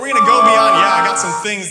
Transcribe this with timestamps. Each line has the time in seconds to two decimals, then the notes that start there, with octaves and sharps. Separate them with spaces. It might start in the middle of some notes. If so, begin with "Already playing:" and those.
0.12 C#4 D6
0.24 A3 C#6
0.39 C#4 D6
0.51 C#6
0.59 G5 D6
0.75 A#4 E6